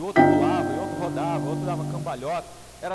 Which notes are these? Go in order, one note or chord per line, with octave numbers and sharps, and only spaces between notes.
G1 D#4 F4 E5 G5 B6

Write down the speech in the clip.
o outro pulava, e o outro rodava, o outro dava cambalhota. Era